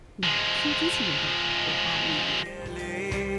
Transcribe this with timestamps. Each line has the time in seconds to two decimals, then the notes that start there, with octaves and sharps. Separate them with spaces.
0.24 F3 G#3